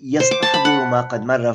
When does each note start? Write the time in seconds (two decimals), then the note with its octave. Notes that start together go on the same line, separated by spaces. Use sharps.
0.20 C5
0.31 D6
0.42 A5
0.54 B5
0.65 F#5